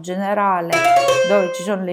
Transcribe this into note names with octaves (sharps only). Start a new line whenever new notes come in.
E4
F5
C#5
C5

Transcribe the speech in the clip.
generale dove ci sono le